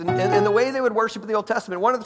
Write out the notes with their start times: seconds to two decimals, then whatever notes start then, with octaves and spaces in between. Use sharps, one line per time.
0.08 B2 F#4 F#5
0.32 G#4 G#5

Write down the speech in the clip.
And, and, and the way they would worship in the Old Testament, one of the